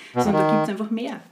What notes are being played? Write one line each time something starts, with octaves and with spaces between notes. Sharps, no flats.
B2
F2
D#3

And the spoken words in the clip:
sondern da gibt es einfach mehr.